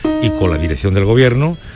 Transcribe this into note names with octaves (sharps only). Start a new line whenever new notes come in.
D#4